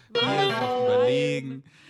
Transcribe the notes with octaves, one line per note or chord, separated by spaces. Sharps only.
A#4
G3
G4
A3
B3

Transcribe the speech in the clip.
Was? Wir sind doch Nein. überlegen.